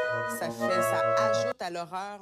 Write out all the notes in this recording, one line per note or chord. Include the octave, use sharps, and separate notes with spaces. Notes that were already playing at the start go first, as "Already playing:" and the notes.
Already playing: B4 D#5
A#2
A#2
A#2
A#2
D#5
A#2 C#5 E5
A#2
A#2
A#2
A#2